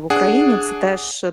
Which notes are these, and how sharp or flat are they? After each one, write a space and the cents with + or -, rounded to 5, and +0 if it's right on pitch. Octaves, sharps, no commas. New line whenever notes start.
D4 -10 G#4 +0 F#5 +0